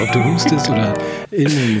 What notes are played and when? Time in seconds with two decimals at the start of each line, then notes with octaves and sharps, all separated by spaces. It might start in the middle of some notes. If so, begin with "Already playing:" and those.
Already playing: A#1
0.08 A#2 F#5
0.21 G3 G5
0.33 F#5
0.41 B3 G5
0.56 A#1 F#5
0.72 D#3 E5
0.82 D#5
0.87 G3
0.93 D5
1.04 A#3